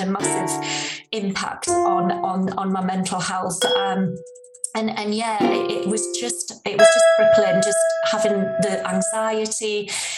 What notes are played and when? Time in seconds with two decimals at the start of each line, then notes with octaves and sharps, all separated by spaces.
0.20 D3 E4 F#4 A#4
1.67 F4
3.62 B4
5.41 F4 G4 A#4 C5
6.79 E5 G#6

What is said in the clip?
a massive impact on on on my mental health. Um, and and yeah it, it, was just it was just crippling just having the anxiety.